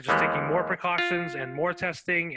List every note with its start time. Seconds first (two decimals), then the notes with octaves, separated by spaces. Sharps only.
0.09 D#2 E3 G3 G#3 B3
0.98 F4